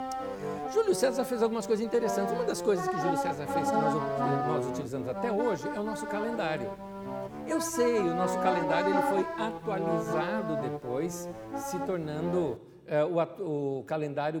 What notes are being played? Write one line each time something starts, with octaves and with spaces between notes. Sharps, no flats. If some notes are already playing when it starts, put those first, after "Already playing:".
Already playing: C4
G2
D3
C4
F#3
C4
G3
G3
G3
A#3
F3
F3
F#4
C#4
G2
C#4
A3
C#3
B3
B2
F2
F2
G3
D4
D4
D4
G#3
E3
G3
G3
C3
D2
E4
E4
B3
F#3
D4
D4
C#4
E4
E3
E3
A3
F3
A3
D3
D3
F3
A2
C#4
F2
F2
F3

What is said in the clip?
Júlio César fez algumas coisas interessantes. Uma das coisas que Júlio César fez, que nós, nós utilizamos até hoje, é o nosso calendário. Eu sei, o nosso calendário ele foi atualizado depois, se tornando é, o, o, calendário